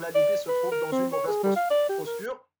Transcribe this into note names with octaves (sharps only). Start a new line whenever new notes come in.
D5
B4
A#4
C4
C#5
G#4
G3
F5
D5
G4
A#4